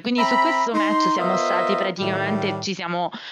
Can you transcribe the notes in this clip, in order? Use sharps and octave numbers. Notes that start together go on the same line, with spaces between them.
C4 E5 A#5 B5
D#4 C6
B3 F4 A#4 C5 D#5 E5
A2 D#3 G3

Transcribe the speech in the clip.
Quindi su questo match siamo stati praticamente, ci siamo